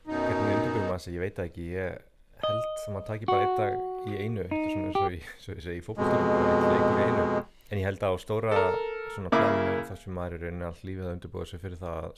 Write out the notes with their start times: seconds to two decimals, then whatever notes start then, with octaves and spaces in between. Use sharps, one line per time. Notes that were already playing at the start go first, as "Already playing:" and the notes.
0.07 F#2 B2 D#4
2.43 D#5
3.28 F#4
4.51 D#4
4.95 G4
5.97 F2 B2 G#3
8.52 A4 A#4
9.32 C#3 A#3 E4 G#4 D6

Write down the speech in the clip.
hvernig undirbyggjum maður þessi, ég veit ekki. Ég held að maður takir bara einn dag í einu. Þetta er svona eins og í, í, í fókbóltunum bara einn leikur í einu. En ég held að á stóra svona plannu þá sem maður er rauninni all lífið að undirbúa sig fyrir það að